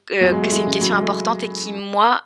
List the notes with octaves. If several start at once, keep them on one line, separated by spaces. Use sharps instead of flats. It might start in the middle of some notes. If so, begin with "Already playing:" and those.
E2 F#3
G#3
E2
A3
E3 G#3
C#3
E3 F#3
G#3
A3